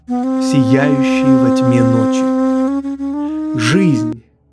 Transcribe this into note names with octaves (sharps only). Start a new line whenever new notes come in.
B3
C4
C#4
C#4
C#4
D4
D#4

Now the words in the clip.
сияющей во тьме ночи. Жизнь